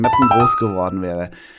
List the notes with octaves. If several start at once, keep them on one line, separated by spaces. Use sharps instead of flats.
A5
B5
E6
G5
D#6